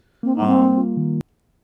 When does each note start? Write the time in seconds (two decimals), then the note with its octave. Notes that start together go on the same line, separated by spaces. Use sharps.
0.23 A#3 C4
0.35 D#4
0.42 G3 C4
0.59 A#3
0.78 F4
0.97 D#3